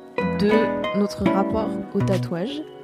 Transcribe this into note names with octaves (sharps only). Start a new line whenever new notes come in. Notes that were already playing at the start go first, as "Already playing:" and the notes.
F2 B4
G#3 B3 D4
D#5 C6
G3 A3 C#4 E4
B2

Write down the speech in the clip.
de notre rapport au tatouage,